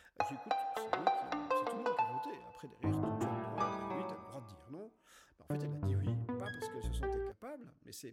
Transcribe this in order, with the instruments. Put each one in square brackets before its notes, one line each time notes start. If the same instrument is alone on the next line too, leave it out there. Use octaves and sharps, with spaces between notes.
[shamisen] G#5
G5
A3
F#3
G5
D4
C5
A#3
B4
A5
[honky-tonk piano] G#1 G#2
[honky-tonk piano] A2 [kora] A3
[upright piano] A#2 [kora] G3 E4
[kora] G3 D#4 B4 [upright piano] G#5 D6
[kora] F#3
[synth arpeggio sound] D3
G2
A#2
B3
G#6
A4
A#1
G4